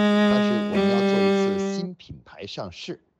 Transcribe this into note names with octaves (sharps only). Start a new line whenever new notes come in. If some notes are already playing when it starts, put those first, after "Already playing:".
Already playing: G#3
G3